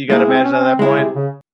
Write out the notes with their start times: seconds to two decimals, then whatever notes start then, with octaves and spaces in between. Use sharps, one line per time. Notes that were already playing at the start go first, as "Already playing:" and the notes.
0.10 G#3 A#3 E4 G#4
0.27 C4
0.44 C#4
0.54 C#4
0.62 C4
0.79 C#3 G#3 E4 G#4
0.97 C3
1.15 C#3